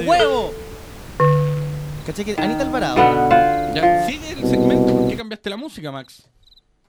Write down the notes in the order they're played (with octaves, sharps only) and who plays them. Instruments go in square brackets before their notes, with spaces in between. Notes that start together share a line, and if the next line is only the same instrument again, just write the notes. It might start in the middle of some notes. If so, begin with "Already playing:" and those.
[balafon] A4
D3
[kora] D#3
B2 D3 B3 F#5
F4 C5 F5 F#5
F3
[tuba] C2 [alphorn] B2